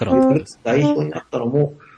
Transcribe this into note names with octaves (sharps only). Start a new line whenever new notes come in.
C4
D4